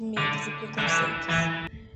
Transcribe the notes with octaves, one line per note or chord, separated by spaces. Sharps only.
D3
D3
E3
E3